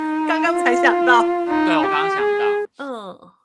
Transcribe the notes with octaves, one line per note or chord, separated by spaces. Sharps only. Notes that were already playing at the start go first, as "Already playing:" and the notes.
Already playing: D#4
F4
D#4
G4
G#4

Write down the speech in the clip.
刚刚才想到，对我刚刚想到，嗯。